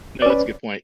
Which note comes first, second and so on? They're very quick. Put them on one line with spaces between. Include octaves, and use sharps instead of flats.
D5 C#4 B4